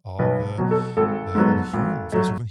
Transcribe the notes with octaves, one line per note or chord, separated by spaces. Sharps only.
B1 B4
B2 F#3
A4
G#1 A4
G#2 F#3 B3
G#1
F#3 A3